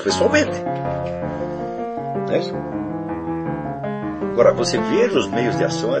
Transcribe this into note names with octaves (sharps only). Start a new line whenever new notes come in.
F#2
G1
F3
C#3
F2
F3
D2
F3
A#3
A#3
C#3
G3
F3
D2
G#2
E3
E2
E3
D2
C#3
G#3
D#2
G3
C2
F3
A3
G3
G2
C#3
E3
E3